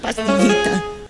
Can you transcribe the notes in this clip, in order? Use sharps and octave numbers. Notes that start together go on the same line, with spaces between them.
A3
C#4
F3
G#4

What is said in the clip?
pastillita.